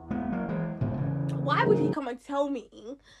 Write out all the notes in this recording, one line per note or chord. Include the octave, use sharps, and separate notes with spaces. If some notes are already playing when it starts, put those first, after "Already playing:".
Already playing: E2
G#3 B3
F#3 A#3
E3 G#3
G#2 B2
C#3 E3
G#2 F#3 A#3 D#4 G#4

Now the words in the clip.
why would he come and tell me